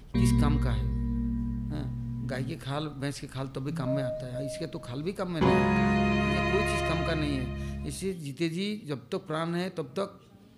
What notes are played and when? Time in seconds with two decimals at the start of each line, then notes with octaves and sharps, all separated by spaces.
0.14 A#1 B2 G3 A#3
3.68 E3
3.85 D#5
5.41 C#2 G#2 F#3 G#3 F4 G#4 B4 D#5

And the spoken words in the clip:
किस काम का है? हैं? गाय के खाल, भैंस के खाल तब भी काम में आता है, इसके तो खाल भी काम में नहीं आता। इसलिए कोई चीज़ काम का नहीं है। इसलिए जीते जी, जब तक तो प्राण है, तब तक